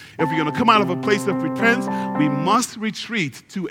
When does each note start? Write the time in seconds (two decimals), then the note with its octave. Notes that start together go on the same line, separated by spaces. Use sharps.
0.19 C4 A5
0.48 C3
0.75 C3
1.03 C4
1.31 C4
1.59 G3
1.87 G3 A5
2.15 C4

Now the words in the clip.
If we're going to come out of a place of pretense, we must retreat to